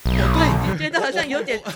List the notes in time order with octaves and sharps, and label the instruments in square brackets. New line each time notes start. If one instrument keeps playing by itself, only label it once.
[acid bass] B1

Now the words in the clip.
哦，对， 你觉得好像有点